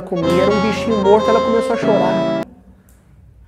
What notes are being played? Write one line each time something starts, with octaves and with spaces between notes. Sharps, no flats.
C#5
F2 C#3 G3 C4 C5
C#4 C#5
C#5
C5
A#4
C4 C5
C#5
C#3 E3 G3 A#3 C#4 E4 E5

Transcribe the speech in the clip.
comia era um bichinho morto, ela começou a chorar.